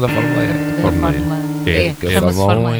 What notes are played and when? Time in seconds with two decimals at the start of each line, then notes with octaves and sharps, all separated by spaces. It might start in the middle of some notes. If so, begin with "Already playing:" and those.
0.09 D#3 D4